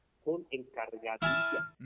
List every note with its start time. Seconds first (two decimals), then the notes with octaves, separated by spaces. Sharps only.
1.22 E4 G#5 A5 F6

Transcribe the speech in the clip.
con encargaduría.